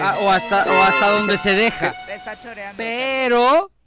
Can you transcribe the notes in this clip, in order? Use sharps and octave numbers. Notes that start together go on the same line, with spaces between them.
A#3 E5
A5 C6 E6 F6
F#5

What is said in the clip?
Ah, o hasta, o hasta donde se deja. Te está choreando. Pero,